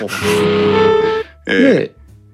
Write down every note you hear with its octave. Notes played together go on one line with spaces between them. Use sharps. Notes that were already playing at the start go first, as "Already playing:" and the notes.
G2 E3 G#4
A4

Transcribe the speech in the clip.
そうなんですえで、